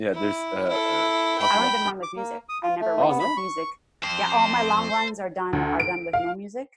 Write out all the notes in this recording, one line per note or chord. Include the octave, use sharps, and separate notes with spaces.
E4
E4 A4
G5 B5
D6
A#3
D#6
F4
A3
B3
B5
C#6
F2 C5
D2
D7
F5